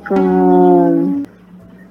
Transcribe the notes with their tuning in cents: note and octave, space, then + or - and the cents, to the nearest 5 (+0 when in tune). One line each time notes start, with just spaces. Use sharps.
C#4 +25